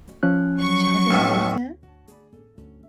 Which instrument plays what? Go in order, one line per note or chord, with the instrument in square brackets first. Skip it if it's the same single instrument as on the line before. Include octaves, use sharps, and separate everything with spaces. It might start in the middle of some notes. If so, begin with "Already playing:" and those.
[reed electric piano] F3 C#4 F#6
[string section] F#3 C#6
[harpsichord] B1 F2 A2